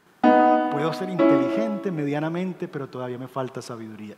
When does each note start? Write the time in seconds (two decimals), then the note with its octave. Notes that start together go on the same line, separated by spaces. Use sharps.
0.24 B3 D#4
1.19 C#4 E4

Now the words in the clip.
Puedo ser inteligente medianamente, pero todavía me falta sabiduría.